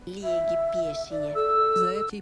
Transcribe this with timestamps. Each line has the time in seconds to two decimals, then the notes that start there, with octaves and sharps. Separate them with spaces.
0.23 E5
1.10 D5
1.35 A4 E6